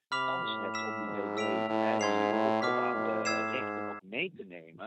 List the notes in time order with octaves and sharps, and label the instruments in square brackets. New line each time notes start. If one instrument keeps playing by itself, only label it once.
[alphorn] C3 [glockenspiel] B5 D6 F6 B6 F7
[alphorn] A2
[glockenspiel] E6 B6 E7
[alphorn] G#2
[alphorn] A2 [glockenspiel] E6 B6 D7 F7
[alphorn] A2
[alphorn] G#2 [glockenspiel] C6 G#6 C7 F7
[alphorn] A2
[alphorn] B2 [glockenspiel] D6 F6 B6
[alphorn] A2
[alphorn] A2 [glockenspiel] E6 G#6 C7 E7
[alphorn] G#2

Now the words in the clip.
kans hebt om die WW, hè, die opgebouwde rechten ook mee te nemen.